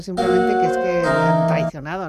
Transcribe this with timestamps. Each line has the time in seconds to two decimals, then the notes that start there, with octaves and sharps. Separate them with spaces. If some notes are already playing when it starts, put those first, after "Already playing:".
0.17 F#3 A#3 F#5
0.66 C5
1.04 E3 D#4 A#4
1.38 A#3